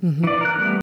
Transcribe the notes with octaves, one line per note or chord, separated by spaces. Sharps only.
E3 D5
A#4 F#6
G3 A3 B3